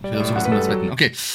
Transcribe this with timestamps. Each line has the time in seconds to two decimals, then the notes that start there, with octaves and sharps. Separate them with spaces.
0.04 G3 D5
0.15 D5
0.20 A2
0.25 D5
0.36 F#2 F#5
0.45 B4
0.52 G3 A4
0.68 F#3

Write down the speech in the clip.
Ich will auf sowas niemals wetten. Okay.